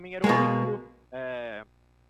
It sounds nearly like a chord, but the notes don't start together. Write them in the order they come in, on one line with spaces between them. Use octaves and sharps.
G#3 A#3 B2